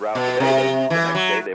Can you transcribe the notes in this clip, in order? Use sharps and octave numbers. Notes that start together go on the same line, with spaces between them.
B2
C3
E3
F#3